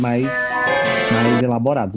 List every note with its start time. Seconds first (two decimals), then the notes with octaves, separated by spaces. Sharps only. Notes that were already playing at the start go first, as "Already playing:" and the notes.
0.23 B3 D#5
0.50 B3 F#5 B5 C6
0.67 F3 G#4 C5 C#5
0.85 F3 A3 C4 F#4
1.05 D4
1.23 C3 D4 E4 B4 E5 B5